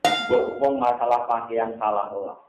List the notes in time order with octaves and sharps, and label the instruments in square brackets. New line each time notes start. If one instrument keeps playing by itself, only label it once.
[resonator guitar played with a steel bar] F5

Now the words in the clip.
berhubung masalah pakaian salah olah.